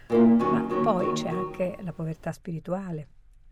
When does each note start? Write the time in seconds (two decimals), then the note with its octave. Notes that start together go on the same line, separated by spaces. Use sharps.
0.10 A#2 A#3 E4
0.39 D#2 D#3 F#3 C#4
0.70 D#2 D#3 F#3 C#4
0.99 D#2 D#3 F#3
1.30 D#3 F#3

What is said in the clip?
Ma poi c'è anche la povertà spirituale,